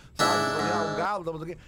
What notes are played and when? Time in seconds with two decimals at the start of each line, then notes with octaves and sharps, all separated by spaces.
0.19 G#2 D4 E4
0.59 G#2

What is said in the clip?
sabe? Tipo, assim, ah, o Galo, tá botando.